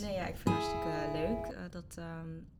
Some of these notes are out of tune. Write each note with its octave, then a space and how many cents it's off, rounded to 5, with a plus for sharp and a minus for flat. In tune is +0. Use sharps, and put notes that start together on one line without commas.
E4 +10 G#4 +0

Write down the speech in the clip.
Nee, ja, ik vind het hartstikke leuk eh, dat, ehm,